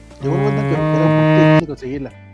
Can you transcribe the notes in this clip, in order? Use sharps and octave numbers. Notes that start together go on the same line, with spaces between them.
C#3
D#3